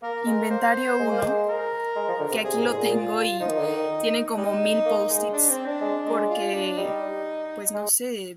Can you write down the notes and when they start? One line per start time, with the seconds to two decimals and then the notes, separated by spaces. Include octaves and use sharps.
0.02 A#3 A#4
0.26 G#3
0.50 A#3 C5
0.99 G#3
1.12 A#3
1.23 G#3
1.48 A#4
1.96 G#3
2.08 F3
2.19 D3
2.31 C3
2.44 C3 G#4
2.55 A#2
2.66 G#2 G#4
2.78 A#2
2.92 F4
3.40 F3 D#4
3.48 D#3
3.57 D3
3.66 D#3
4.37 G3 D#4
4.86 A#3
5.10 G#3
5.33 D4
5.50 C4
5.66 D4
5.81 G#3
6.06 G#3
6.30 F4
6.54 D4
6.77 G3 D#4
7.74 G#3